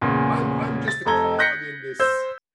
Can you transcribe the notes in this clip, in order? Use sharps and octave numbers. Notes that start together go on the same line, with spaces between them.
E2 A#2 C#3
A6
F1 F2 A4 A#5 G#6 G7
F#6 G6 A#6 B6 C#7
C5 E6 G6